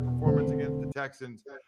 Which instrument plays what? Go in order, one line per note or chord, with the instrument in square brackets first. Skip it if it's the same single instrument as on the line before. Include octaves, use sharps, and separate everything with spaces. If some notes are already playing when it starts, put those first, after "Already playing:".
Already playing: [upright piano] E1 E2
D3 A3 C4